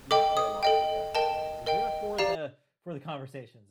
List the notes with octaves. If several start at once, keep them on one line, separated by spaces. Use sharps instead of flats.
A4 D#5 G5 D6
D#6
A4 D#5 G5
A#4 D#5 G5 A5
A#4 D#5 G5
G4 D5 F5 A#5